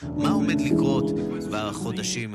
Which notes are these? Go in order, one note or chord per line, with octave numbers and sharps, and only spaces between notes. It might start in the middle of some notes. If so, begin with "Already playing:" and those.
Already playing: E1 D2 C#3 D4
D4
E1 A3 C#4
D2
E3 G#3
C#3
B3
G#2
F#3